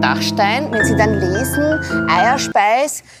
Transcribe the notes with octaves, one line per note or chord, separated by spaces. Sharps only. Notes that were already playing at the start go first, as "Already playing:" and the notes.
Already playing: G#2 E3
G#6
F2 C#3 E3 A6
G6
G6
F#6
A2 E3 F6
G6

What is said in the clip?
Dachstein, wenn sie dann lesen, Eierspeis